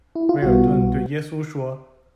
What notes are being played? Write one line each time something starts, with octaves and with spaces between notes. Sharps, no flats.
E4
F4
B1 B2 G3 B3 F#4